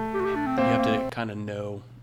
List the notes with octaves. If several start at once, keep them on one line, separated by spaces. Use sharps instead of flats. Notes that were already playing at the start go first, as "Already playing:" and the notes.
Already playing: A3
G4
F#4
G4
D4
C4
A#3 C4
A#3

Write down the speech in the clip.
you have to kind of know